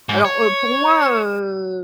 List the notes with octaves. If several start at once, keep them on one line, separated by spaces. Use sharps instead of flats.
G#2
C#5